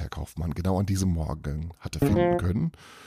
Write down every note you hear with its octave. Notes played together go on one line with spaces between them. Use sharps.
C#3
G#2
F3